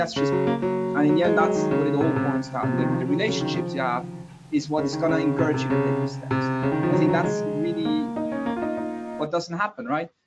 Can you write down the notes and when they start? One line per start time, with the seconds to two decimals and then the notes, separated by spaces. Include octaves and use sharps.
0.16 C#3
0.32 F#3
0.47 A#3
0.62 F#3
1.09 F#3
1.24 G#3
1.40 F#3
1.56 D#3
1.71 C#3
2.01 C3
2.16 C3
2.63 C3
2.72 F3
2.78 D#3
2.93 F3
3.08 F#3
3.28 C#3
3.40 D#3
3.54 F3
4.78 C#3
4.93 D#3
5.09 C#3
5.39 C3
5.54 C3
5.70 C#3
6.31 C3
6.63 C#3
6.72 D#3
6.83 F3
6.93 F#3
7.09 F#3
7.24 G#3
7.85 A#3
8.16 D#4
8.32 C#4
8.46 A#3
8.56 F4
8.62 D#4
8.77 D#4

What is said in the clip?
that's just, and in the end, that's what it all points down. The, the relationships you have is what is going to encourage you to take these steps. I think that's really what doesn't happen, right?